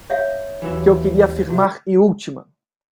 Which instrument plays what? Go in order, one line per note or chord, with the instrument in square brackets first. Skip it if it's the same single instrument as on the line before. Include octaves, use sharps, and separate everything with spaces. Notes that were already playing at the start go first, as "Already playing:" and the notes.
[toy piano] C#5 E5 F5
[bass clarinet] D#2 [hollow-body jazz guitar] E3 F#3 E4
[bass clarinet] C3 [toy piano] F#4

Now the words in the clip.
que eu queria afirmar e última,